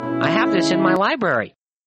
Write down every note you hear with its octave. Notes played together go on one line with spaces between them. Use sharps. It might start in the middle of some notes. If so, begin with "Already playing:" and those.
Already playing: B2 A3 C#4 E4
D#3 G#3